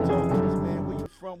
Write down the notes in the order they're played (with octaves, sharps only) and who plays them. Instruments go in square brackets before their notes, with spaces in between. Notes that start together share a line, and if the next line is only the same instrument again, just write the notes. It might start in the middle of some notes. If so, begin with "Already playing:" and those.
Already playing: [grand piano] F1 F2 C#3 E3 A4
G#4
F#1 F#2 D3 G3 A4